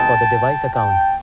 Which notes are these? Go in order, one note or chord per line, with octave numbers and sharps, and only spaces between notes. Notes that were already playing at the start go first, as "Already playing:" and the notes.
Already playing: B2 G#3 C4 D#4 G5 A5
G5 A5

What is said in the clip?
for the device account.